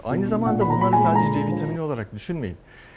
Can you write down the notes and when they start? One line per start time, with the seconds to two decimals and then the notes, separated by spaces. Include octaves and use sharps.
0.11 B2
0.28 D4
0.46 A#2 F#5
0.61 B3 B5
0.70 A#5
0.81 A#2 B5
0.93 G#5
0.99 G#3
1.05 B5
1.15 D3 A#5
1.34 D4
1.51 F3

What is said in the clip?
Aynı zamanda bunları sadece C vitamini olarak düşünmeyin.